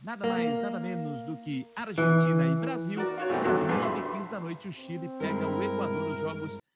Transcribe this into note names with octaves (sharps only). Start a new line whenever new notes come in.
A#3
E3
F#4 A#4 D5
F4 F#4 C#5
G#2 B2 E3 G3 A3 C4
E2 G2 F#3 F#4 A4 E6
A#1 G2 A#3 G#4 B4 A5
E5 B5 C6
C4
G2 G#3 E4 A#4 B5